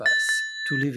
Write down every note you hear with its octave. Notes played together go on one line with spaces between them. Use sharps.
A6
A6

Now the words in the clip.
us to live